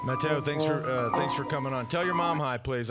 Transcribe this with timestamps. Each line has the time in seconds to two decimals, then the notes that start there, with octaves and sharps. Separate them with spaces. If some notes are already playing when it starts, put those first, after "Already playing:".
Already playing: B5
0.09 D6
0.24 D#3
0.54 D#3
0.83 D#6
0.98 D6
1.13 F3 A#5
1.29 B5
2.03 D6
2.12 B5
2.22 G#5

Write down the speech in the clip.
Matteo, thanks for uh, thanks for coming on. Tell your mom hi, please.